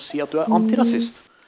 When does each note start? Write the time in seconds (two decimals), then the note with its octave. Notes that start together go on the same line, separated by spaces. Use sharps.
0.47 A3
0.76 A#3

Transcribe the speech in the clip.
si at du er antirasist.